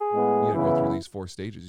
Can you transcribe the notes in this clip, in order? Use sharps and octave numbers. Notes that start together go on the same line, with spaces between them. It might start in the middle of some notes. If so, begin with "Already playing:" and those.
Already playing: G#4
A2 G#3 B3
C#3 E3 B3 E4